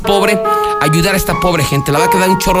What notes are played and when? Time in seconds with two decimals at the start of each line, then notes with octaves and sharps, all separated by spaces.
0.04 A3
0.45 G#4
1.33 C#6
1.96 A#4
2.15 A#5